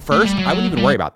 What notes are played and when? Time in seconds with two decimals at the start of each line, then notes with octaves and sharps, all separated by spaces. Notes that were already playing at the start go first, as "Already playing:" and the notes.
0.12 A3
0.25 G3
0.38 F#3
0.78 G3